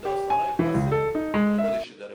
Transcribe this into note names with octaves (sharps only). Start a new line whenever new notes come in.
G4
G#5
E3
C#2
A4
D#4
G#3
E5